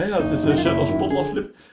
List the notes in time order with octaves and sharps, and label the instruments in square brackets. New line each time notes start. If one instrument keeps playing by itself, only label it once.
[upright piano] F#1 [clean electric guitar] D#4
[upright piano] F#2 D#3
[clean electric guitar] F#4
F4
[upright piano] F#1 [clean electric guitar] E4
[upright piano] F#2 D#3
[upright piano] D3 [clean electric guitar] G#4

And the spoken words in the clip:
Ja, ja, es ist ein schöner Sportlerflip.